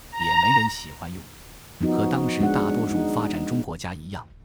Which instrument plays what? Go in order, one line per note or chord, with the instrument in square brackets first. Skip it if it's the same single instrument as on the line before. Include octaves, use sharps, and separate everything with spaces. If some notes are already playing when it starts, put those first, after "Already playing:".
[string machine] A#5
[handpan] F3 B3 D#4 F#4
G#3 D4 F#5
D#4